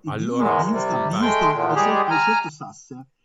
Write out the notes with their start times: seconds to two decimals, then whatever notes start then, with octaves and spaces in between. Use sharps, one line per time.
0.38 E2 D#3 G#3
0.71 C3 G3
1.22 G#3 A3 G5 C6
1.53 E2 A#2
1.75 G3 G#3 G4 G#4
2.11 G#5 A#5 F6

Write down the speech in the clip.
Di- Allora, di Houston, di. Houston hai, scel- hai scelto Sasser,